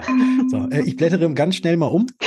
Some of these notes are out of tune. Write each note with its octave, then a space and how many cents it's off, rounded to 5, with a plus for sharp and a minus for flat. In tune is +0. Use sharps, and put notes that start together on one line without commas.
C4 -30